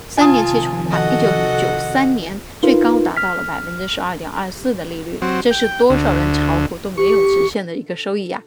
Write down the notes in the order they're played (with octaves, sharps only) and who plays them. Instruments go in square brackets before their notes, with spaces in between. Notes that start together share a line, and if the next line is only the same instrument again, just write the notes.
[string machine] C3 D#3 F3 [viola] F4 [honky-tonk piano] G#5 A5 D#6
[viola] F#4 A4 [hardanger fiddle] D#5 F#5
[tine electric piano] D#4 F4 A#4 B4
F6 B6
[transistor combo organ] F#3 C4
G5
D2
[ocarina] G4 [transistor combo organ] C#6